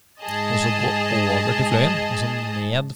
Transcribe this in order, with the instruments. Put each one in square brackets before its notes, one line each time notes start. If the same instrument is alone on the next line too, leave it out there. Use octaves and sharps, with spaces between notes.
[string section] G#2 G#4 D#5 A5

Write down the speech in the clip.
og så gå over til Fløyen, og så ned